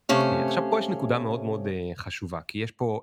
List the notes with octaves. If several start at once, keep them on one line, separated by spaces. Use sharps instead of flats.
C3 A3 C#4 F5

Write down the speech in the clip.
אה, עכשיו פה יש נקודה מאוד מאוד אה, חשובה, כי יש פה